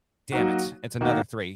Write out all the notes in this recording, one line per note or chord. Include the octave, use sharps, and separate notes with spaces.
F#3 A#3 D#4 F#4
D#3 A#3 D#4 F#4